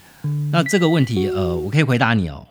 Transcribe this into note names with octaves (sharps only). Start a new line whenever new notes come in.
D3
B6
F#4